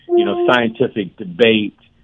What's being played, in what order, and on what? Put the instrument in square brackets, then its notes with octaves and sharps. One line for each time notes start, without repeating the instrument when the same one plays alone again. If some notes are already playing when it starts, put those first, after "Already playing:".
[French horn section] F4